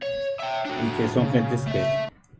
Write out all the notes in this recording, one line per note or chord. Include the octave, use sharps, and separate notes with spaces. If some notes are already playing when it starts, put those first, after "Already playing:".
C#5
E5 G5
D4 F#4
C#3
A3 E5